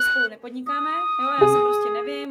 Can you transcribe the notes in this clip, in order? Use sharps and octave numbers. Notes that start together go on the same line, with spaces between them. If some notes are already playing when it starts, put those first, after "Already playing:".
Already playing: F#6
D#6
G#4